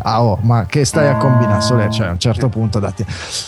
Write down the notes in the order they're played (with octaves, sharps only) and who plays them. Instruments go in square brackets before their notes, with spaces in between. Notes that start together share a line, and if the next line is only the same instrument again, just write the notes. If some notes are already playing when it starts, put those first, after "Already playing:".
[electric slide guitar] A2 [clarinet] G#3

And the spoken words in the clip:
ah oh ma che stai a combinare Soler? Cioè a un certo punto dati